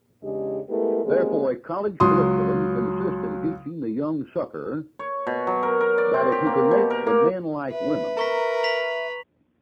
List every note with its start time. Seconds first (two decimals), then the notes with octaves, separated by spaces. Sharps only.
0.23 E2 C#3 G#3 D4 G4
0.69 G#3 A3 B3 E4 G4 A#4
1.04 G#3 A#3 C4 C#4 G4 G#4
2.00 C#2 F#3 C6 D#6
4.99 C#5
5.27 B2
5.47 F#3
5.63 A#4
5.80 A#4
5.98 D5
6.14 C4
6.32 G4
6.47 A#3
6.71 B2
6.90 A#4
7.07 A#3
7.71 B4 E5
8.17 A#4 A#5 C#6 B6
8.63 B6 F7 F#7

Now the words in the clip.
Therefore, a college curriculum consists in teaching the young sucker that if you can make the men like women,